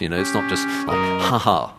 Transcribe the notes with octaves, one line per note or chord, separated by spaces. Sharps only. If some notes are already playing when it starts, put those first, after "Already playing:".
C#4 G4
F#2 A#4 D#5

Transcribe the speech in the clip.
You know, it's not just like ha ha.